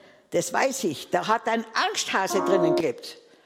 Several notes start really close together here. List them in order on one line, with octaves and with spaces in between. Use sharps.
F4 B4 C#4 D#4